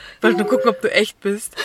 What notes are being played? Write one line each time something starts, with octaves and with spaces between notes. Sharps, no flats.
F4
F#5
G#4
C5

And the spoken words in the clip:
Ich wollte nur gucken, ob du echt bist.